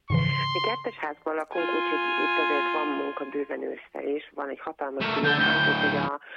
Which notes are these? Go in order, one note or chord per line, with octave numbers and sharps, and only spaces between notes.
G#2 C#3 E3 C6
F4 G#5
A3 A#4
D3 G6
D2 A2 G6